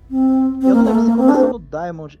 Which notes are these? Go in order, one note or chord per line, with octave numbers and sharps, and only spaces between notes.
C4
C4
A#3
A3
A#3
A#3
C4
D4
C5